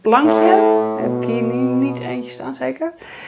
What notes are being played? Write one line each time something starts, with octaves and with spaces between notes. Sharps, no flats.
A2
B2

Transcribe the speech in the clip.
plankje. Heb ik hier nu niet eentje staan, zeker.